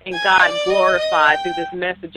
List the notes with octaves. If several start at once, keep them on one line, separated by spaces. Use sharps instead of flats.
G#5
D5
D#5
D#5
G5